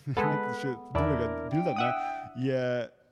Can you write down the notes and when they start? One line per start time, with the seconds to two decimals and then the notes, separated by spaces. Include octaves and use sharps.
0.17 G#3 B3 A4 B4
0.95 E2 D4 E4 A#4
1.51 G5
1.76 E5 F#5 D#6